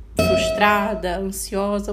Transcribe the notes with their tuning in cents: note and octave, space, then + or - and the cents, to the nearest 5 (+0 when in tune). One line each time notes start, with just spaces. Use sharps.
E5 -35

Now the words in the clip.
frustrada, ansiosa.